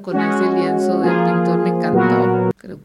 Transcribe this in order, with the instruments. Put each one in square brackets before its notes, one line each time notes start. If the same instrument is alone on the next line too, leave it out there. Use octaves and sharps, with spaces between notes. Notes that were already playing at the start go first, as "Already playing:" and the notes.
[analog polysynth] G#3 C#4 F#4
F3 A#3 F4 G#4
A#2 F#3 B3 F#4 A#4